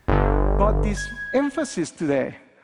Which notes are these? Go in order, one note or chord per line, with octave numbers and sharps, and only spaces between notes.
G1 D3
G#6